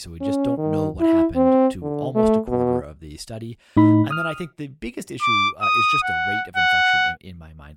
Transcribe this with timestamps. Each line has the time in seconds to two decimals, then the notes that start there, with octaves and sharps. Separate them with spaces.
0.21 C#4
0.57 D#3
1.01 E4
1.36 C4
1.82 D3
2.15 A3
2.47 B2
3.77 A2 D#4 B5
4.11 D#6 F6
5.22 D6
5.62 D#6
6.03 F#5
6.57 F#5